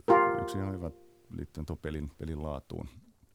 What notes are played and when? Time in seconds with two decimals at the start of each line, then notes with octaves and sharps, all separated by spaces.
0.08 F4 G4 A#4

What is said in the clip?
Yksi ihan hyvä liittyen tuon pelin, pelin laatuun.